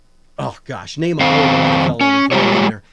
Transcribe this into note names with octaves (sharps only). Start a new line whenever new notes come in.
F2 D#3 C4 C5 F5
C#4
G3 G#3 F4 G4 C#5